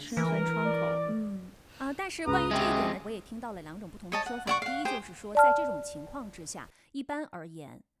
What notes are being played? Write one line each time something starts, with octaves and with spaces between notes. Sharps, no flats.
E3 A#4
D5
C#2 B4 A#5 D#6
G#3 C4 F#4 G4 E5
C#5 D#5 A5
F#5
D5 F#5 C#6
F5 F#5
G4 G#4 C5 G5
D5 A5 F6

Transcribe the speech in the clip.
生存窗口，嗯，啊、但是关于这一点呢，我也听到了两种不同的说法。第一就是说，在这种情况之下，一般而言，